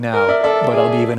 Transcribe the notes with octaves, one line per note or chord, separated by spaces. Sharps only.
A#4
D5 E5
A4 D5 E5
G#4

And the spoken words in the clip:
now, but I'll be even